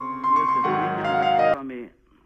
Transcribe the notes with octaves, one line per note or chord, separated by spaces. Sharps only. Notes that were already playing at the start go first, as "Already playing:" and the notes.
Already playing: C#3 C4 C6 C#6
C6
C#6
C6
G#2 D#3 F#3 F#5
F5
F#5
F5
D#5